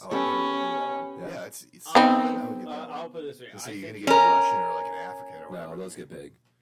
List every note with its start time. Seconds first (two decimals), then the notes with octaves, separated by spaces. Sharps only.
0.11 B3 C#4 G4 A4
1.95 B3 C4 D#4
4.07 C#4 A#4